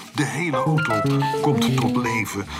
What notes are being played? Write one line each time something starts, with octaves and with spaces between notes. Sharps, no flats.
C5
D#3
F6
E5
C#3
A5
A4
A#3
C3
B3
B5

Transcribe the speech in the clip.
De hele auto komt tot leven.